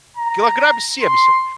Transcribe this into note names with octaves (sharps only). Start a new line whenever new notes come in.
A#5
C6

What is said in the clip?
килограмм 70.